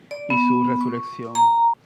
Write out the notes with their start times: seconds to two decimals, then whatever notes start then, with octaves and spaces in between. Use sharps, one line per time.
0.11 D5
0.30 B3
0.81 C#6
1.35 A#5